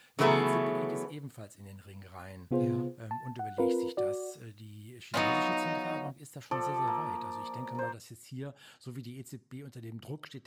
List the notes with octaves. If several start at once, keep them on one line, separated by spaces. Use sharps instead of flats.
C#3 E3 F#3 A3 B3 G#4
C3 B3 F4 G#4 C5
A5
F#5
C4 F4 A#4 B4
F#4 D5
F#3 B3 D#4 F4
F3 A4 D5
A#3
A#4 C5